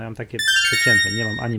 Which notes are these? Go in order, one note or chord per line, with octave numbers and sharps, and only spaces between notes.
A6
G6
F6
C#7
A#6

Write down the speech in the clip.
ja mam takie przeciętne, nie mam ani